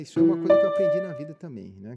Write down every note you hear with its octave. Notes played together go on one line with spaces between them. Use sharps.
E3
D5